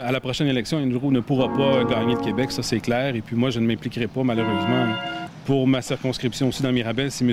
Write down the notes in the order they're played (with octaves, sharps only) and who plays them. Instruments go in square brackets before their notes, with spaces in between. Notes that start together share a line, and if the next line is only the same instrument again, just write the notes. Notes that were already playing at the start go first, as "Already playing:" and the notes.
[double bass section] G#1 C4 [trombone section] A#3 [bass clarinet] C#4
[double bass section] A2
[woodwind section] F#3 E4 [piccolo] F5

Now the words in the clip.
À la prochaine élection, Andrew ne pourra pas gagner le Québec, ça c'est clair. Et puis moi, je ne m'impliquerai pas, malheureusement, pour ma circonscription aussi dans Mirabel si M.